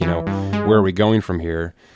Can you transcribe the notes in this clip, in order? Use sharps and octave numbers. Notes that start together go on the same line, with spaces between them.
E3
G2
G#3